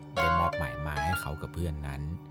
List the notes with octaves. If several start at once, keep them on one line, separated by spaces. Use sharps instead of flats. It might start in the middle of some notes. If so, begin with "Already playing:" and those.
C#5 F5 F#5 C6
D5
E5 G#5
F6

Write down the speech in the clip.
ได้มอบหมายมาให้เขากับเพื่อนนั้น